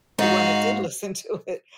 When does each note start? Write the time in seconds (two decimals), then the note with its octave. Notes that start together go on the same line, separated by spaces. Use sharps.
0.19 G#2 D#4 F#4 F5